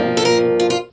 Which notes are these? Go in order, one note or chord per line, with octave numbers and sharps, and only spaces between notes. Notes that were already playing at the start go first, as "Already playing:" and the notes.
Already playing: G2 F3 A#3
A4
A#4
F4
F4